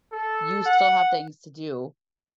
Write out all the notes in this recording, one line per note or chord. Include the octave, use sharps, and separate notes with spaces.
A4
F#5